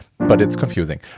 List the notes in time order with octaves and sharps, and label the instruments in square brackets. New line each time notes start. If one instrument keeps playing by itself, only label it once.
[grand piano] A#2 F3 D4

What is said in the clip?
but it's confusing.